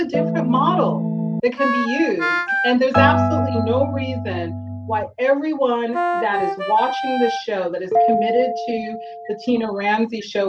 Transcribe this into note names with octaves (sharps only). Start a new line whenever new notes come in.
E3 A3
C#5
G#5
F4
G5
G2 B3 E5 G#5 E6
F4
G4
D5
G5
A4 F5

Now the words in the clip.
a different model that can be used. And there's absolutely no reason why everyone that is watching this show, that is committed to the Tina Ramsay show,